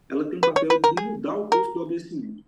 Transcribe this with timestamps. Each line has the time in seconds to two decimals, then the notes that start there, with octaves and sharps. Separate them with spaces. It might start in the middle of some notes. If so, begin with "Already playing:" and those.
0.43 B4
0.56 C#5
0.70 B4
0.84 A#4
0.97 G#4
1.52 A#4